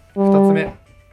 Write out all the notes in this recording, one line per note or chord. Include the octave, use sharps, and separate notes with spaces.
G3